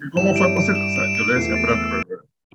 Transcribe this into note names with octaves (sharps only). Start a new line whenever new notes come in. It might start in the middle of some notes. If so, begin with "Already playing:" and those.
G2 G3 E4 E7
D7
D7
E7
E7
D7
E2 E3 A3 E4 C7
A6
E6